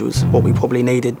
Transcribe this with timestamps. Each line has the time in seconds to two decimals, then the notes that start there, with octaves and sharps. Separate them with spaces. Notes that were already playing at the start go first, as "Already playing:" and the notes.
0.16 C3
0.21 F3
0.26 G#2